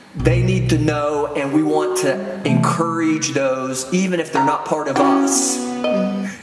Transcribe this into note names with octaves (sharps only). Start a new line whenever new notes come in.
B1
G4
F#4
G3
C3 E3 F3 A3
G#3 A#5
F#3 C#4 E4 G4
B3
D#5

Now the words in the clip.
They need to know, and we want to encourage those, even if they're not part of us.